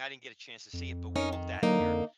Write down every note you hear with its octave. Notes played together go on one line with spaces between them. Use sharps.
F2
C#4 D#4 A#4
D#3
D3 F#3 A#3 D#4
F2